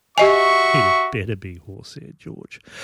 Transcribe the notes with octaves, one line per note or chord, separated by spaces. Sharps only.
F#4 G4 D#5 E5 G#5 C#6